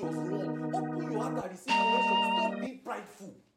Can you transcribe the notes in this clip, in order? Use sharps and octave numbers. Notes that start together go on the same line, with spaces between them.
D#3 B3 D#4
G3 A#3 D#5 A#5